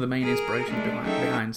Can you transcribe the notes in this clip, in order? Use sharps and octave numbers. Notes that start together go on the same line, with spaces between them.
G#4 A#4
G#3 A3 D4
F#3 C#4 D#4 A4 E5 G5